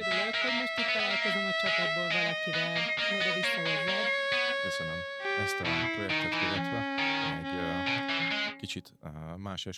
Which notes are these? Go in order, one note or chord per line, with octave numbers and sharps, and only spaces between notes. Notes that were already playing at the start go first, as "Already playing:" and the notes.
Already playing: E5
G#3
A#3 E5
G#3
A#3
A#3
B3
B3
A#3
E5
G#3
G#3 D#5
B3
A#3
A#3 D#5
B3
A#3 C#5
G#3
A#3
B3
G4
B2 E4
D#3 D#4
E3
C#4
D#3
C#4
B2
E3
G#3